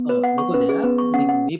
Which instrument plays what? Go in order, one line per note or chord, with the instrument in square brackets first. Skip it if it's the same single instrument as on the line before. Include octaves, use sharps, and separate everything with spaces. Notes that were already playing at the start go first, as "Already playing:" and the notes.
Already playing: [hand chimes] B3
[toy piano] B4
F#5
C#6
[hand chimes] C#4 [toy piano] B4
[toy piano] G#4
[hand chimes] B3 [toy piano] B4
[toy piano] C#6
[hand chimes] C#4 [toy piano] F#5
[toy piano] F#5